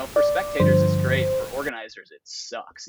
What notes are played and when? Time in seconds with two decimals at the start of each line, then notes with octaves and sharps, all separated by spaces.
0.16 D5
0.60 G2 D3 F3 C5